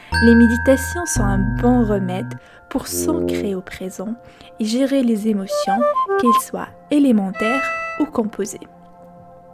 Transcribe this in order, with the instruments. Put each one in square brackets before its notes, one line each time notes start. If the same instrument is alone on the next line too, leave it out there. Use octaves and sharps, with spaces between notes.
[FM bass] E2 [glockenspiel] A#5 G6 G#6
[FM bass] G1 [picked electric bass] B2
[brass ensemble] F2
[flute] D5
G5
D5
C6
G4
C6
[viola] E5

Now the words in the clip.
les méditations sont un bon remède pour s'ancrer au présent et gérer les émotions, qu'elles soient élémentaires ou composées.